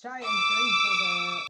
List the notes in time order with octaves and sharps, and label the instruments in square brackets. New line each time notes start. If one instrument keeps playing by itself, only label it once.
[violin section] D6 E6